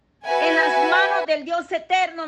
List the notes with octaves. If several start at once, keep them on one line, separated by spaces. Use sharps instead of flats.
F#4 B4 E5 G#5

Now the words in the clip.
en las manos del Dios eterno.